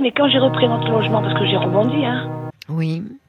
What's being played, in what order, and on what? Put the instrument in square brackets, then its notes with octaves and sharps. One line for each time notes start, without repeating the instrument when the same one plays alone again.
[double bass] B2 D#3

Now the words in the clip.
Mais quand j'ai repris notre logement, parce que j'ai rebondi, hein, Oui.